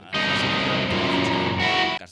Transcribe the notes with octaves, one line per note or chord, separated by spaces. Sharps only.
C2 D#4
F#2 A#2
E4 F#4